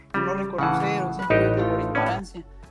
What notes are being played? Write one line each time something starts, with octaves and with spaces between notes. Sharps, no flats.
C#3 G3
A2 C#3 E3 F#5 A5
B4
A1 D#4 G4 B4 D#5
E3 A3 F4
A2 C#4 E4 B4 D5